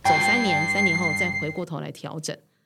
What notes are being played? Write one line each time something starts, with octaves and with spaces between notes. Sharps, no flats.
G2 G5 C7